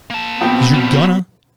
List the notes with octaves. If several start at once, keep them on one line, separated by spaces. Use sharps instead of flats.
A#3 A5
A#1 B3 C4 F#4 G5 B5
F3 G3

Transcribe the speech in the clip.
Because you're gonna.